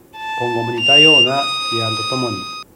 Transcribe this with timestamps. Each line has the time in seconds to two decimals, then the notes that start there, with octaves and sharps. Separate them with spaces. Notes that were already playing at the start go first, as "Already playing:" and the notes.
0.17 A5
0.80 F7
1.30 D#6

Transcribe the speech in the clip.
今後も似たような事案とともに